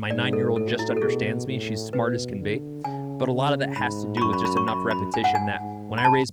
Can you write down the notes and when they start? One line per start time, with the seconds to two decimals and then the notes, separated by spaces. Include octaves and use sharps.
0.10 G#2 D5
0.33 A4
0.56 A2 A4
0.68 F#4
0.79 E4
0.90 F#4
0.97 A4
1.02 B2 G#4
1.47 A2
1.93 B2 B4
2.39 D3
2.84 C#3 G#5
3.31 C#3
3.76 G#2 B5
4.17 B5
4.22 F#2 C#6
4.33 B5
4.45 B5
4.57 C#6
4.68 F#2 B5
4.91 B5
5.13 G#2 G#5
5.24 F#5
5.35 G#5
5.59 G#2
5.98 B5
6.05 A5